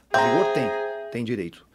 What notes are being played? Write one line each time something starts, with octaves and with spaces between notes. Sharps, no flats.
C4 G#4 E5 A#5 G6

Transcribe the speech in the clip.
A rigor tem, tem direito.